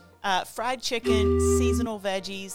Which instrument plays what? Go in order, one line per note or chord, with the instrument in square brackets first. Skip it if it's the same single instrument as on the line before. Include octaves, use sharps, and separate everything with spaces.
[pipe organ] E2 [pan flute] G4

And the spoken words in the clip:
Uh, fried chicken, seasonal veggies.